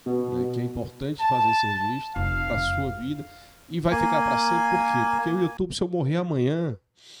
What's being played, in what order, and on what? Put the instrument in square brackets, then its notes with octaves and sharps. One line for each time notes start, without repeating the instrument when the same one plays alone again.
[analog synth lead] B2
[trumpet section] A5
[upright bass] F1 [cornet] F5
[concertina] A#3 G#5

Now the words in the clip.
né? Que é importante fazer esse registro para a sua vida. E vai ficar para sempre, por quê? Porque o YouTube, se eu morrer amanhã,